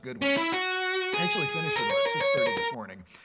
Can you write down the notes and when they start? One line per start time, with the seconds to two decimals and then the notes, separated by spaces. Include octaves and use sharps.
0.22 C#4
0.37 E4
0.52 F#4
1.14 G#4
1.76 A#4
1.91 C#5
2.06 A#4
2.21 C#5
2.37 C#5
2.47 A#4
2.57 A#4